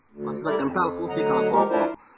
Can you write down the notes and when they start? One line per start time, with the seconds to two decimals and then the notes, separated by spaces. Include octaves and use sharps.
0.11 D2
0.46 G3 A3 E4 A#4 D5
0.59 F2
1.09 D2 D3 F#3 D#5 F#5 A#5
1.53 F3 G#3 D#4 G4 A#4
1.70 D4 E4 F4 A#4 C5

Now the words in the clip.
Waa sida gantaalku u sii kala googoo